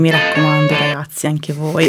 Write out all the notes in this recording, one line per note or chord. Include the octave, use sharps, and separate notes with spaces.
A4 D#5
C#5
D3 A4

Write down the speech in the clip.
mi raccomando ragazzi anche voi.